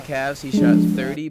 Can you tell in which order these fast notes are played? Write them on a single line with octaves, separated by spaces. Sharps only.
G#3 D4 F3